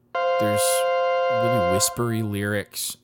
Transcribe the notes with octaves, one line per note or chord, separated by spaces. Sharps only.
C5 F5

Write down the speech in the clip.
there's really whispery lyrics.